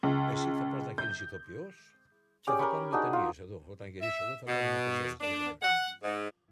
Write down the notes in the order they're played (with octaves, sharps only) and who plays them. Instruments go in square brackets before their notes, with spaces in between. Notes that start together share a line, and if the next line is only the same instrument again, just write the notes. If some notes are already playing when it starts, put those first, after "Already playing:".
[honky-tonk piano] C#2
G6
[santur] C#4 G4 G#4 D5
A#4 G5 B5 C#6
D4 D#4 F#4 G#4
F4
[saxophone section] E5
B2
D4
F#5
G#2